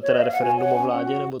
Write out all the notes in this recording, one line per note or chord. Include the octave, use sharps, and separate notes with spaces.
C#5
D#5
F5
F#5
F#4 G#5
C#5 F#5
C#4 G#5
C#4 F#5
F#4